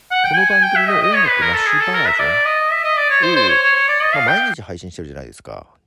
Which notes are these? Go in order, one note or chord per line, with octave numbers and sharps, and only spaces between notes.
F#5
G5
G#5
G#5
G5
E5
D#5
D#5
C#5
B4
A#4
A4
G#4
A4
A#4
E5
D5
D#5
E5
D#5
D5
C#5
C5
C5
C#5
C#5
C#5
D5
D#5
F5
G5